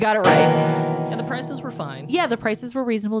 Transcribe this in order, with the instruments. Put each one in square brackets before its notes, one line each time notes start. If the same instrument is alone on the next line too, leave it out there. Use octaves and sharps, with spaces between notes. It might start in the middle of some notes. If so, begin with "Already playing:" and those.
[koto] B2 D#3 E3 F#3 A#3